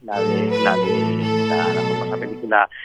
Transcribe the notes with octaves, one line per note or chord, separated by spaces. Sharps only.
A2 F#3 A4
B4
A2 E3 A4
A4
B2 F#3